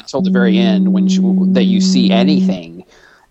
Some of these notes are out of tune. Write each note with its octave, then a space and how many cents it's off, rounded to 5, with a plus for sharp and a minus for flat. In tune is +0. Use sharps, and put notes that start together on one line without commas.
F#3 +30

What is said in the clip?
until the very end when she, that you see anything